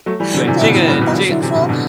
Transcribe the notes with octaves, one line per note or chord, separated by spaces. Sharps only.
F#3 A3
E3 G3
D3 F#3
C3 E3
B2 D3
A2 C3
G2 B2
G2 B2
D3 F#3
D3 F#3
C3 E3
B2 D3
B2 D3